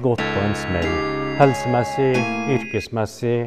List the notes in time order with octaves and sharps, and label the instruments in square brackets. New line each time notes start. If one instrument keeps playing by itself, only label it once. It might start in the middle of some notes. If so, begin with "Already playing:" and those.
[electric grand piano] C#2 A4 [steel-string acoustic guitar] D#4 [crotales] G#6 B6 F7
[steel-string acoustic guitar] C#3 D#4 [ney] G4 [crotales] C7 F7
[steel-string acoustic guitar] C#5 D#5 [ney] G#5
[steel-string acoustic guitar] A2 A3 G#5 [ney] A#3 [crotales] D#7